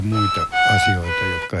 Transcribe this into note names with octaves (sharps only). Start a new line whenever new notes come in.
E6
F#5
B4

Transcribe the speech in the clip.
muita asioita, jotka